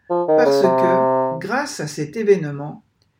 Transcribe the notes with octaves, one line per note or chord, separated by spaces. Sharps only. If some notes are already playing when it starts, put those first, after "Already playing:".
F3
D#3
C#3
C3